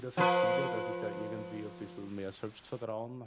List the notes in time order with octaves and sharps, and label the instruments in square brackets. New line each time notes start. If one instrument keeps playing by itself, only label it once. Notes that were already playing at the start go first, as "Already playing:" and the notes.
[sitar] F3 B4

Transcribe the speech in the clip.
das halt viele, dass ich da irgendwie ein bisschen mehr Selbstvertrauen